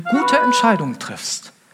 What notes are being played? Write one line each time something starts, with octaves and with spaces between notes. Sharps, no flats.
F5
F#4
B4